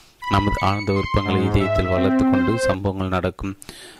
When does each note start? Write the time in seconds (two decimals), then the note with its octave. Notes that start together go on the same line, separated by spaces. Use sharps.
0.22 B5
0.57 C#7
0.96 C6
1.25 G#2
1.60 E5
1.97 C4
2.32 C5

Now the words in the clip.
நமது ஆழ்ந்த விருப்பங்களை இதயத்தில் வளர்த்து கொண்டு சம்பவங்கள் நடக்கும்